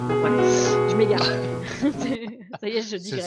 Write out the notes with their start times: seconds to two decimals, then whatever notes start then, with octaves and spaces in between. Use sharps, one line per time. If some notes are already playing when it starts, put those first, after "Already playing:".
Already playing: B2
0.09 G#4
0.24 G#3 B3
0.38 F#4
0.66 B2 G#4
1.09 G#3 B3
1.51 F2
1.93 C#3 G#3